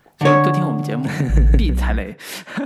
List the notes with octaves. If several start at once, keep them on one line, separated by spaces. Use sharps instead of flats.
D3 C#5
A1
B1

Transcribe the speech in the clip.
所以多听我们节目，必踩雷。